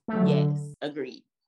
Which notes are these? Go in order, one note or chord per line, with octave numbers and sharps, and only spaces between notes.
A3
F#3
D3